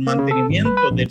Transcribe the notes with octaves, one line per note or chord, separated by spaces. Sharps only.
A#3
C#3
A4
G#1
B4
B4
A#1